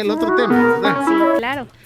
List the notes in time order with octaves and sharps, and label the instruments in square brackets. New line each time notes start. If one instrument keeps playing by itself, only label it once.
[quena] D#4
E4
F#4
G#4
[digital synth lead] B3 [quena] A#4
[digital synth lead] C#4
C#4
E4
[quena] D#5
C#5